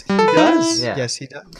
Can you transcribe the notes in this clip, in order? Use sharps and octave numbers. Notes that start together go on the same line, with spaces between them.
G3
A4
B4
D#4
E4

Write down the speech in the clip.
He does. Yeah. Yes, he does.